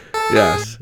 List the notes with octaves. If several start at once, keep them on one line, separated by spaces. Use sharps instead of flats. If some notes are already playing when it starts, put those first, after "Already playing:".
A4
G#4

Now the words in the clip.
Yes.